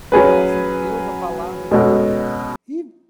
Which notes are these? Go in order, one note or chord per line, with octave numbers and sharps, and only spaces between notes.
F#3 C#4 G#4 B4
B2 G#3 C#4 F#4 A4